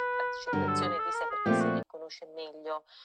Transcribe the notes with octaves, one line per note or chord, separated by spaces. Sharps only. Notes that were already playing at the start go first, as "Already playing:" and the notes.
Already playing: B4
B4
G2 D3 F#3 A#4
A4
G#4
A4
A#4
G#4
A#2 F3 A3 C4 G4
F#4